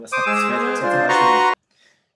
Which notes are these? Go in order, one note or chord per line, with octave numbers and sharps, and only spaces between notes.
C5 D6 D#6
G#3 G#4 E6
G#4 C5
D4 F4 C5
F#4 B4 A#5 C6 C#6